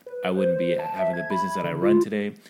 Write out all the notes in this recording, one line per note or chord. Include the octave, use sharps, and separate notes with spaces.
B4
C5
C5
A5
E5
G#6
B5
D3
F4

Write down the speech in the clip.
I wouldn't be having the business that I run today.